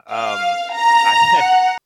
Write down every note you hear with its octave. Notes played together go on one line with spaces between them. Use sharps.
F5
A#5
F#5